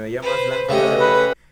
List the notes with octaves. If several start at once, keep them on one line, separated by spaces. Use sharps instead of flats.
B4 C5
C#3 A3 C#4 G4 D#5
B4